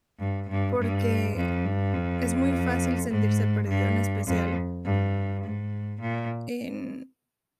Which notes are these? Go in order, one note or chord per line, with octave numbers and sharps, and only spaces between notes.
G2
G2
G2
F2
G2
F2
G#2
G2
F2
G2
G#2
A#2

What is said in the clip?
porque es muy fácil sentirse perdido, en especial en